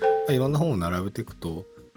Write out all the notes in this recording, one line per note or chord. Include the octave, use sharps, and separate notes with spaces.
A4 C5 G5